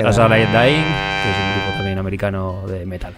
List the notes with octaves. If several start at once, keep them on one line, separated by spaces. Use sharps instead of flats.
C2 G2 E3 G5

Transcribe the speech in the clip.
As Dying, que es un grupo también americano de metal.